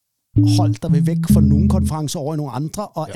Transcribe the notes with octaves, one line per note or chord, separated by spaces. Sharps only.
A2 D4
E3
E2 C3 G#3